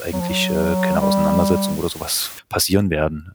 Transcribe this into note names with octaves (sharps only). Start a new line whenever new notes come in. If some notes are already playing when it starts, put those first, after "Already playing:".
F#3
F3
F#3
G#3
G3